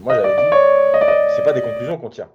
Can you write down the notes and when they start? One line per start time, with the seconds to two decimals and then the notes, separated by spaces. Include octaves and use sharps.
0.10 D#5
0.24 D5
0.38 D5
0.52 C#5
0.94 D#5
1.01 D5
1.08 D#5